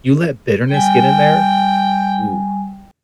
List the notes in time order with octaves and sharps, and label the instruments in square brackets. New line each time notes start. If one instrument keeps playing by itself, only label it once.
[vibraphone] G3 G#5 [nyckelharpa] G5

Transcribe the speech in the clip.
you let bitterness get in there, ooh,